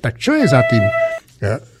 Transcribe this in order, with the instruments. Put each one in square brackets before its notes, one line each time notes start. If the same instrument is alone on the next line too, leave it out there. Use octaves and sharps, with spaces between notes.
[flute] E5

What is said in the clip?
Tak čo je za tým? E,